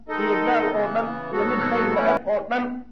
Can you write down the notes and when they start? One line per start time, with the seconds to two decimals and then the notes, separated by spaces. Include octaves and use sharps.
0.08 D#3 G#3 D#4 A4 D#5
0.70 C#3 E3 B3
1.32 G#2 F#3 B3 F#4 A4
1.93 A2 E3 A3 C#4 E4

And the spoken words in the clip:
iyo gaal oo dhan iyo mid khayr neceb oo dhan